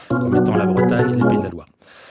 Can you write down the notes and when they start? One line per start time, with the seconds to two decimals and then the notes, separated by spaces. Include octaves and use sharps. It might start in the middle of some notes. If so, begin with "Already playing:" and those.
0.10 B2 C#4 F4
0.32 F#3 D4 F#4
0.54 F#3 F4 G#4
0.77 B2 G#4 B4
0.99 B2 F#4 A4
1.21 G#3 C#4 F4